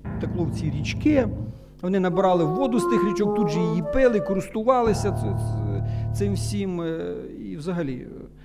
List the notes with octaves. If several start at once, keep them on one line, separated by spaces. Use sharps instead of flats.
B1 E2 A2 G3
F#4
F#4
F4
G#3
A3
D5
D1 F2